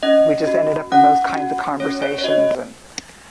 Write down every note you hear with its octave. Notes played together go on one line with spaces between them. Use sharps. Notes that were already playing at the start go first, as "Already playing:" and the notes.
C#4 D#5
F#4
C#4 F#5
F#4
C#4 C#5
C#5
C#5
F#4 D#5